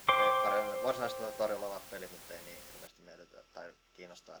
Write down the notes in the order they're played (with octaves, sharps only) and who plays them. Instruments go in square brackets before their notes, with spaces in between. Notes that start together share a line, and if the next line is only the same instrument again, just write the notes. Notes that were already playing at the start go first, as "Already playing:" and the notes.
[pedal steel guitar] C5 G5 C6 D6